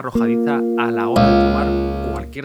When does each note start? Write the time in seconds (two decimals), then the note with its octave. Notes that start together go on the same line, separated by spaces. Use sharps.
0.15 A#3 F4
1.16 C#2